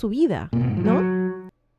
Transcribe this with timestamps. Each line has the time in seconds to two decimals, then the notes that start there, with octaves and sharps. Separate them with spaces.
0.53 A#2
0.61 B2
0.69 G#2
0.77 F3
0.85 F#3